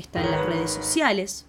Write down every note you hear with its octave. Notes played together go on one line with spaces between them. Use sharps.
G#1 G#2 D#3 D#5
C#5
B4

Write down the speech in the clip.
está en las redes sociales.